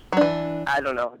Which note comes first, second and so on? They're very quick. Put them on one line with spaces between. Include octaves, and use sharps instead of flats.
F#3 D4 E3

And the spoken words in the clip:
I don't know.